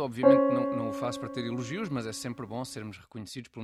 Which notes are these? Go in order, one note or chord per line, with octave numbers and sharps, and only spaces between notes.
C#4 C5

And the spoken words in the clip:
Obviamente não, não o faço para ter elogios, mas é sempre bom sermos reconhecidos pelo